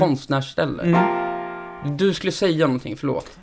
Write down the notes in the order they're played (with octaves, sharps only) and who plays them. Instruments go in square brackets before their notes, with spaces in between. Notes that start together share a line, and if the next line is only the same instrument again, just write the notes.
[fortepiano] C3 F3 A#3 F4 A#4 A5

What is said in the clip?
konstnärsställen. Mm. Du skulle säga någonting, förlåt.